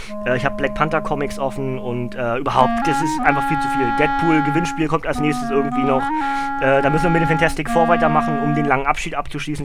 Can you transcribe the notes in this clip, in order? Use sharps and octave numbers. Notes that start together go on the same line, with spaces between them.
G#3
A#3
C#4
D#4
B3
C#4
B3
A#3
B3
C#4
D#4
C#4
A#3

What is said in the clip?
Äh, ich habe Black Panther Comics offen und äh, überhaupt, das ist einfach viel zu viel. Deadpool Gewinnspiel kommt als nächstes irgendwie noch. Äh, da müssen wir mit dem Fantastic Four weitermachen, um den langen Abschied abzuschließen.